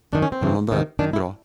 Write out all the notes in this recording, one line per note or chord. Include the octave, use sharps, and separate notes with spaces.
F#2 D#3 D4
C#4
C4
F2 C#3 E3
D2 C3 D#3
F#2 D#3 D4
E4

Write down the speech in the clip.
Men de har börjat bra.